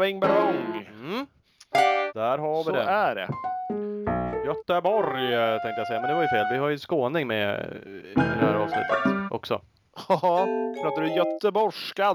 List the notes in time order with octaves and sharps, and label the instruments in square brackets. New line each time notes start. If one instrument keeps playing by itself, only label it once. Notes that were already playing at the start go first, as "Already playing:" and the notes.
[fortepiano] F3 G#3 [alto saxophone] C#4 [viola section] E4 F4
[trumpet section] D4 G4 [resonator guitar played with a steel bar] F5 F#5
[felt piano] C6
F#5
G#3
B1
A4
[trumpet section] G4
F5
F#5
[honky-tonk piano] F1 E3 G#5 F6 G6
E3 A4
F5 F#5 G6
C#5 E5 C#6 D6 F6 A6
G3
[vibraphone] B3 G4 A4 E5 F5 A5
G#4 C#5 G#5 A5
E4 C5 D#5 G5